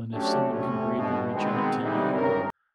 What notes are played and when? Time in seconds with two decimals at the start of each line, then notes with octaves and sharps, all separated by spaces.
0.13 F#3 A3 C#4 D4 F#4 G4
0.47 E2 A2 C3 A3 C4 C#4
0.97 G2 B2
1.34 B2 D#3 G#3 B3 C4
1.83 D3 E3 G3 C4 D#4 E4
2.14 G#1 G2 C#4 A#4